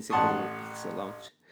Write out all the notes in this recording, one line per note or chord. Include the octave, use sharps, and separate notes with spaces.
A1 F#5 A5 C6 C#6 D#6